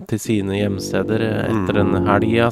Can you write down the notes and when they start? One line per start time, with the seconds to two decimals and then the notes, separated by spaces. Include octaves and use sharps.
0.24 G1
0.58 G1
1.72 F#1 F#2 F3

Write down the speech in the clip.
til sine hjemsteder etter etter en helg. Ja,